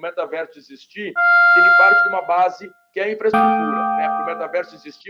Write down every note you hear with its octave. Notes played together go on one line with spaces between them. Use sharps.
F5
A3 F5 G5 D6 D#6 G6